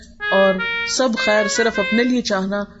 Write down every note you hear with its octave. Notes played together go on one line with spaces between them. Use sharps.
G#4
A#4
C5
C#5
B4
C5